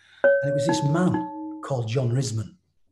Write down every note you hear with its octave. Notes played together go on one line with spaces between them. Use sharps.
C#5
D#4
D#4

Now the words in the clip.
And it was this man called John Risman.